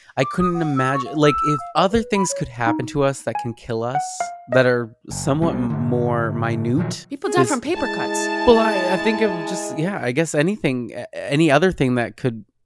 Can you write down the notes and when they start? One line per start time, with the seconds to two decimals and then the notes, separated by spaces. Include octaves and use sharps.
0.22 D6
0.39 D#6
0.54 F#5
0.76 E6
0.93 C#6
1.05 F5
1.23 E6
1.60 F5
1.75 D5
1.90 B4
2.14 B5
2.29 C#5
2.67 D#4
3.35 G#5
3.95 F#5
4.20 F5
4.52 D#5
5.11 F#1
5.42 B1 G3 C4
5.70 G#2 D3
6.77 A#2 D#3 F3 F#3
7.25 G#4
7.75 G#3 E4 A5